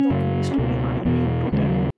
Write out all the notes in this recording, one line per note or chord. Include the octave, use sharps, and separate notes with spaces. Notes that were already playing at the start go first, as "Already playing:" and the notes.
Already playing: C#4
F#2 C#3
C#2 B2
E2 B2 B3
B3
D#2 C#3 G#3
E3
F#3